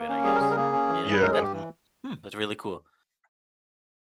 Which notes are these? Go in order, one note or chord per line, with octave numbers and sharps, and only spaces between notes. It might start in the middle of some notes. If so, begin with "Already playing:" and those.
Already playing: A#3
C#4
G3 G#4
A#4
C#3 G#4
A#4
A#3 G#4
C#4
E3
G2
B4
G#3 A#4
G#4
G2
G4
E3